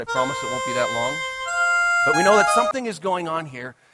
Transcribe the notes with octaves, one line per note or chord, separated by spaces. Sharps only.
A#4
C5
F5
G#5
F5
D#5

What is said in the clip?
I promise it won't be that long. But we know that something is going on here